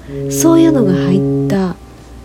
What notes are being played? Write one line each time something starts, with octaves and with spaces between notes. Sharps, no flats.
C#3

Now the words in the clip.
そういうのが入った